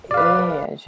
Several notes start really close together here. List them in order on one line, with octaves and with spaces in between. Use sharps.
D5 F5 B4